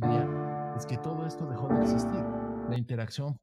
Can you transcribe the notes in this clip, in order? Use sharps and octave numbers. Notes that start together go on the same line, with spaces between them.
D3 A3 D4 F4
C2 A#2 A3 D4 G4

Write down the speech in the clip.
día es que todo esto dejó de existir. La interacción